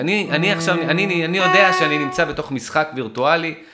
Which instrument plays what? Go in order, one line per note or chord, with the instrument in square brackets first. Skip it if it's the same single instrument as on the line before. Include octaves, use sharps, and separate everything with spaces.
[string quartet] E3
F#4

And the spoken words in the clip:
אני, אני עכשיו, אני, אני יודע שאני נמצא בתוך משחק וירטואלי.